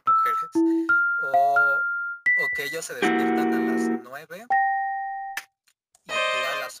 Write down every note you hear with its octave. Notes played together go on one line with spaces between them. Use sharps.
E6
E4
F6
F5
F6
B6
A#3 E4 F#4 G4
G5 A#6
C5 D5 D#5